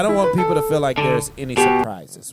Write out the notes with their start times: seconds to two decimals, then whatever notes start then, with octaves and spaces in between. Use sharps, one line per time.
0.09 E4
0.24 B4
0.38 A4
0.98 D3
1.57 B2 G4